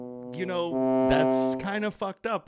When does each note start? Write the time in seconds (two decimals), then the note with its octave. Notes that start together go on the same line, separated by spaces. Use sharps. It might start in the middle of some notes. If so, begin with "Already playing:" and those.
Already playing: B2
0.72 C3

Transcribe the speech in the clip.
you know, that's kind of fucked up.